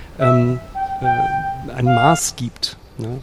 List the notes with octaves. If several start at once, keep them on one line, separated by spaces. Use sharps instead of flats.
E5
G5
G5
F5